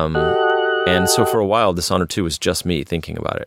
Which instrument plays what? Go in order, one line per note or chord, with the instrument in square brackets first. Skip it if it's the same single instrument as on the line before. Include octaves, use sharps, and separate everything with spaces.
[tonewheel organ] F#4 G4 A4 D#5 F#5 F#6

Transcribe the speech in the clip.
and so for a while, Dishonored 2 was just me thinking about it.